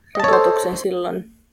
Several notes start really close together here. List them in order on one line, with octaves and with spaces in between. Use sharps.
D#5 A5 C#5 A4 C5